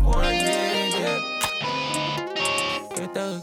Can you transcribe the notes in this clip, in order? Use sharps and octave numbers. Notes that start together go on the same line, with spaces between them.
F4
A#4
D#5
D2 B4
D#4 C#5